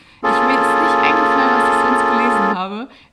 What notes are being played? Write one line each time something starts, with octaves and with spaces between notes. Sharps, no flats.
A#3 C#4 F4 G#4 A4